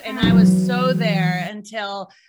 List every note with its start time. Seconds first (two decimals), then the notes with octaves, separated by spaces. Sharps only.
0.23 E3 F#3